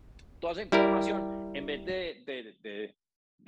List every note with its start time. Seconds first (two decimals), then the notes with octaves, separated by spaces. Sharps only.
0.72 G3 E4 G4 A#4